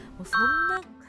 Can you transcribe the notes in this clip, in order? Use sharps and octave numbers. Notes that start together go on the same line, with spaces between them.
C#6 E6 G6